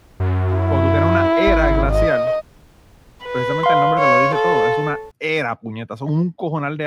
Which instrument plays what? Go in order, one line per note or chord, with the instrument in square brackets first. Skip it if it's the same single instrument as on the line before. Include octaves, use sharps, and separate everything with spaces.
[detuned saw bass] F#2
[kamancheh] E4
[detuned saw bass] G#1
[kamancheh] D#5
[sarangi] B4
[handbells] F5 C6
[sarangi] C#5
A4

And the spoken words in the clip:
cuando tú tienes una era glacial, precisamente el nombre te lo dice todo, es una era, puñeta, son un cojonal de